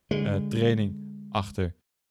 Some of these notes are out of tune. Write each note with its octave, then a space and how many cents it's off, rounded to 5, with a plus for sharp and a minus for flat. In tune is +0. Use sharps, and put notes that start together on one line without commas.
D3 -30 G#3 -30